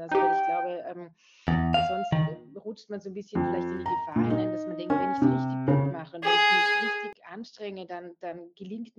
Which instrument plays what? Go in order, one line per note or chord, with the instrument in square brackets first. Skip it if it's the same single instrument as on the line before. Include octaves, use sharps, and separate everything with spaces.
[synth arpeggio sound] D#4 G4 [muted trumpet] G5
[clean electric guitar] E2
F5
D#3
[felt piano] F2
A#5
A#2
D#4
C#4
C3
C#3
[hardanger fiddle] G#4